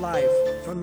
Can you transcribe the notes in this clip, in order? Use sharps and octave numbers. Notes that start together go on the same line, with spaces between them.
C5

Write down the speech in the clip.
life from